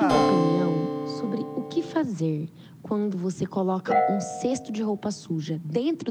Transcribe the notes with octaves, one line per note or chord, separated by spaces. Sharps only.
D3 C4
A#4 C5 D#5 F5 F#5